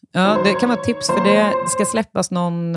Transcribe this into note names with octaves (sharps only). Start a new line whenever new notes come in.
G#2 D#3 F#3 C#5
C5
C#5
F#2 F3 A#3 C#4 C5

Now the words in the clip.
Ja, det kan vara ett tips, för det, det ska släppas någon...